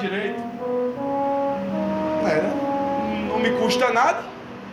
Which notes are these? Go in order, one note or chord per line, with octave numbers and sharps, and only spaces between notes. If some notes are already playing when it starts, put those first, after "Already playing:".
A#3
B3
C#4
D#4
C#4
B3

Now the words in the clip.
direito. É, né? Não me custa nada.